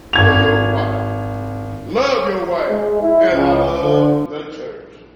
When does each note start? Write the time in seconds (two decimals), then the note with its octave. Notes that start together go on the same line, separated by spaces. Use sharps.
0.13 G#1 G#6 F7
2.69 G#3
3.01 E4
3.33 C#2
3.82 D3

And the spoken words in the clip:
for your wife. Love your wife as I love the church.